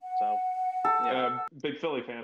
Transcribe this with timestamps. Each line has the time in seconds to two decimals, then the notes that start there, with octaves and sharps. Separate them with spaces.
0.02 F#5
0.85 A4